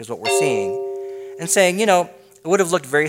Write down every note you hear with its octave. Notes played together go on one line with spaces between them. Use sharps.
G4 C#5 F5 A#5